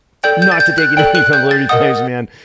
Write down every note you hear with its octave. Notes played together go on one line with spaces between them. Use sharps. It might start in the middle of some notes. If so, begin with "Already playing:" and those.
A4 D5 G5 G6
G6
A6
G6
F#6
A4 D5 G5
F#6
G6
A6
A#4 D#5 F#5 D#6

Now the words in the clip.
not to take anything from the Liberty Flames, man,